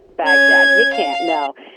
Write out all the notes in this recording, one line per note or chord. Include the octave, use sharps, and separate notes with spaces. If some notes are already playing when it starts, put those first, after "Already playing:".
C#4 G#6
F5